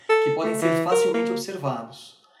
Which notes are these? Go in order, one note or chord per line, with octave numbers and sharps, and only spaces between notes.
A4
A3
E3
A#4
A#3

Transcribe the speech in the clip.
que podem ser facilmente observados.